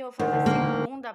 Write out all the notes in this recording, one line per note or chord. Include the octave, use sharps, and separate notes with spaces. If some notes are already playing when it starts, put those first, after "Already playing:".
D2 D#3
D3
D3 A#3
D3